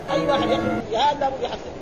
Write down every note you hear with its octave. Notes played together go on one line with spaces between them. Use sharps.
E3 C#5
C#5
A2
F5
A2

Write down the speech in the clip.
أي واحد يخرج من الجهاد لابد يحصل.